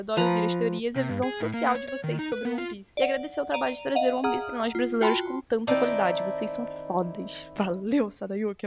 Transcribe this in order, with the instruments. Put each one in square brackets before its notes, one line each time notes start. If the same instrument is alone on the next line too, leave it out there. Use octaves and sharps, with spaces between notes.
[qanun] F3 B4 A#5 B5
[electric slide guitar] C3
G2
G#4
A2
A#3
C#5
C#5
D#3
D#4
B4
B3
F4
[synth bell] D5 F#5
D5 A#5 D#7 F7
D#5 F5 F#5
G#4 F#5 A#5 D#6 F6
F4
F4 F#4 G5 A5 B5 C6
[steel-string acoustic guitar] D#3 C4 D#4 E4 D5 A5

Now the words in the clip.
Adoro ouvir as teorias e a visão social de vocês sobre One Piece. E agradecer o trabalho de trazer One Piece pra nós brasileiros com tanta qualidade. Vocês são fodas. Valeu, Sadayuki.